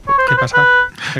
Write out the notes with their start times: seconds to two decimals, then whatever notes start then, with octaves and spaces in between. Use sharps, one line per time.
0.08 C#5
0.18 C5
0.28 B4
0.38 C5
0.54 B4